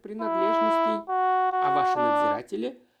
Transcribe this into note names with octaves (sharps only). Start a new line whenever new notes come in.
E4
F#4
F#4
D4